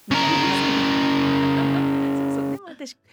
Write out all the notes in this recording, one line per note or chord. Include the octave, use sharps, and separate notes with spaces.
C#3 A#4